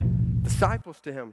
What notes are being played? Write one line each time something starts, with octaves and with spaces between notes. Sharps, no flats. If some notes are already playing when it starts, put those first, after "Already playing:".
D#1 A1 B2 F3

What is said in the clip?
Disciples to him.